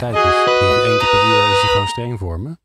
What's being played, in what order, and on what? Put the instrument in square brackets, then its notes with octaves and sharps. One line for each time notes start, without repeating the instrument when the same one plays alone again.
[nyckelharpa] F#4 D#5 [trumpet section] G#4
[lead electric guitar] B4 [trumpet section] D#6
[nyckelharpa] A#5